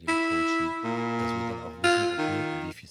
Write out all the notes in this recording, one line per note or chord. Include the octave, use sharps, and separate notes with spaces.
E4
A#2
F4
D#3